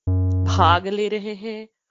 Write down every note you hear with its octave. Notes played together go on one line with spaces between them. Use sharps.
F#2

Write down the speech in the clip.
भाग ले रहे हैं।